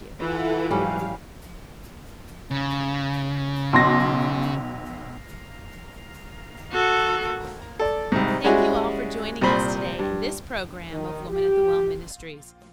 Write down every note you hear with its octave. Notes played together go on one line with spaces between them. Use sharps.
E3 F4 A4 F#5
G#2 F#3 G3 C#4 G4 F5
C#3
B1 C6 A#6
F#4 A4
A4 D5
C2 G#2
G3 G#3 C#4 E4 F#4 G#4
C2 A#2 C5 B5
G2
D#3
G4